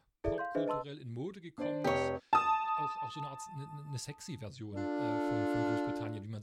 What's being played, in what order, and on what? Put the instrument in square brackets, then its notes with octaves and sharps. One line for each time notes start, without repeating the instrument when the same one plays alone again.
[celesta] E4 G#4 A4 D5 E5
F5 C6 G6
D4 G#4 B4 C5 D#5 E5
B4 D#5 A5 C6 E6
[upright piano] D4 C5 D5
[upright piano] F1 [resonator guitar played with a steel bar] G4 C#5
[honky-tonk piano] A5 D#6
[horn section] D4 F4 A4